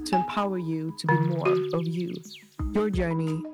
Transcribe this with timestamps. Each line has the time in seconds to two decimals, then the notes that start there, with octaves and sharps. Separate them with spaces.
0.13 G#5
1.09 D3
1.45 F#4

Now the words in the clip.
to empower you to be more of you. Your journey